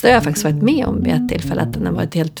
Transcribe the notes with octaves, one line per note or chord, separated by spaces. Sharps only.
D1
D3
G#3
D3
G2
F2
B3
F#1
C#3
A#2
D2
A#2